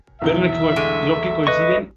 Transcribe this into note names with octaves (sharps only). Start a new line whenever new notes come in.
B1 E2 E5 G7
D3 G#3 A3
B4 D#5 C#6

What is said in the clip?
pero lo que coinciden